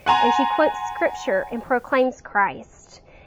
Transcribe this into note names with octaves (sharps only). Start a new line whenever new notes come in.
F#5 G#5 A#5 C6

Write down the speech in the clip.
and she quotes scripture and proclaims Christ.